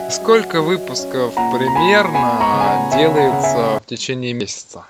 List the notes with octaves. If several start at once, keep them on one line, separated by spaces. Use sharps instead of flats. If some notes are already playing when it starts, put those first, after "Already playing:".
Already playing: F#3 C#4 D#5 E5 F#5 G#5
F#3
F#3
C#4
A#2 F#5 A#5
A#5
A#2 G#5 B5
B3 G#5 B5
A#5 C#6
C#3
G#5
F#5 A#5
C#3 E5 G#5
F#5 A#5
C#3 F#5
E5 G#5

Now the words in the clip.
Сколько выпусков примерно делается в течение месяца?